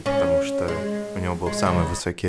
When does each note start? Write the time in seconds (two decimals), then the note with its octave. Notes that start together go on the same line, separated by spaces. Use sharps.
0.06 C#4
0.68 G#3
1.46 G#3
1.66 C#3